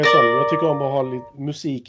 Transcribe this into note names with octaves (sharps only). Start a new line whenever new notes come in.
A#4 D5